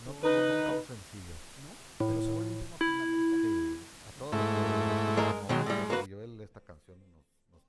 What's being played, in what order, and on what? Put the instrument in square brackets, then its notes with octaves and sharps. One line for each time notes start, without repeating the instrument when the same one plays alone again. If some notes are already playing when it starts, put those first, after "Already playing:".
[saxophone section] D#4 B4
[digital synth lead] A2
E4
[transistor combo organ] G#2 A3 E4
[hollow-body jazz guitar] G#3 A#4
[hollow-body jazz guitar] B2 D#3 F#3 [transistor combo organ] G#3
[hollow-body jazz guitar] A2 G3
A#3 F#4 B4